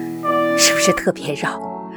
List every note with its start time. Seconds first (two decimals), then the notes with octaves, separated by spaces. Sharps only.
0.24 D5